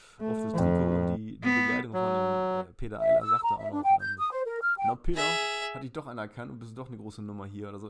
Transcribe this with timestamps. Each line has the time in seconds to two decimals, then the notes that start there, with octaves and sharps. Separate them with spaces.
0.21 A3
0.54 F2
1.44 B3
1.93 F#3
2.98 E5
3.21 E6
3.42 A#5
3.58 E5
3.72 D4
3.83 G5
4.00 G6
4.18 D#6
4.32 C5
4.46 A#4
4.62 F6
4.77 G5
5.14 G#4 E5